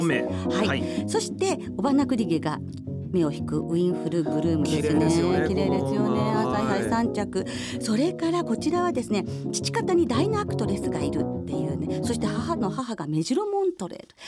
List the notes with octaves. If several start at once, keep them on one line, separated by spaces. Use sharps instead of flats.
F#3 B3 D#4
F#2
F3 B3 D#4
F#2
F3 B3 D#4
G#2
F3 G#3
G#2
F3 G#3
B1
A#2 F3 B3 F#4
B1
A#2 F3 B3 F#4
G#1
F#2 C#3
G#1
F#2 C#3
D#2
D#3 A#3 C#4 F4
D#2
D#3 A#3 C#4 F4
D#3
F#3 A#3 D#4 F#4
D#3
F#3 A#3 D#4 F#4
F#1
F2 D#3 A#3 D#4
F#1
F2 D#3 A#3 D#4
F1
F2 F3 B3 F#4
F1
F2 F3 B3 F#4
C#3
F3 A#3 F4 G#4
C#3
F3 A#3 F4 G#4
B1
B2 F#3 C#4 G#4
B1
B2 F#3 C#4 G#4
B1
B2 A#3 C#4
B1
B2 A#3 C#4
D#3
A#3 F4 B4 D#5
D#3
A#3 F4 B4 D#5
A#1
A#2 G#3 C#4
A#1
A#2 G#3 C#4
C#3
F3 G#3
C#3
F3 G#3
F2
C#3 F#3
F2
C#3 F#3
C#2
B2 F#3
C#2
B2 F#3
F2
D#3 F#3 C#4
F2
D#3 F#3 C#4
D#2
D#3 G#3
D#2
D#3 G#3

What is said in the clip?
本命。はい、はい。そしてオバナクリゲが目を引くウィンフルブルームですね。綺麗ですよね綺麗ですよね。この馬朝日杯はい。三着、それからこちらはですね、父方にダイナアクトレスがいるっていうね、そして母の母がメジロモントレール、